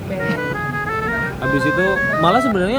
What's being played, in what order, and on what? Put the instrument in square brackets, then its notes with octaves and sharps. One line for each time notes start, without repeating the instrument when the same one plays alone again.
[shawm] A#4
B4
G#4
G#4
G#4
A4
A4
A#4
C5
C5
C#5
C5
C#5
D#5
D#5
E5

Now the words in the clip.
band Habis itu malah sebenarnya